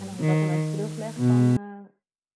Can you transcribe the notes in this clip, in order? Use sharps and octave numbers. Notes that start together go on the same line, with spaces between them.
D#3
B2